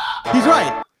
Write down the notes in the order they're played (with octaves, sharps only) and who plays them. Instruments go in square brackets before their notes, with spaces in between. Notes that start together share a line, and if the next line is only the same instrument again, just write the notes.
[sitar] A2 [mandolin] A3 D4 A4
[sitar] G#2
A2